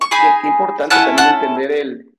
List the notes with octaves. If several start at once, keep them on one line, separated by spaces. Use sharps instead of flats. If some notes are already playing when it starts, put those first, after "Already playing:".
C#6
D#4 G#4 G#5 B5
A3 C#4 E4 A4 F#5 A5
F#5 A5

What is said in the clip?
Qué, importante también entender el,